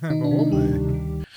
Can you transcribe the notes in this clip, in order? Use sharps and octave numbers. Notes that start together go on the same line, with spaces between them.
D#3 D#4
D4
C3
D#4
D2 G3 G4
D2
D#3